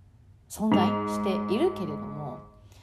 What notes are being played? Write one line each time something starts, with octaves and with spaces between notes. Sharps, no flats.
G#2 F7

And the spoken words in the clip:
存在しているけれども